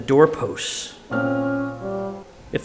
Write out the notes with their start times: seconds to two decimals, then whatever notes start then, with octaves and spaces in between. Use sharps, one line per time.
1.11 A#2 C4 C#4 F6
1.81 G3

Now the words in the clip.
doorposts. If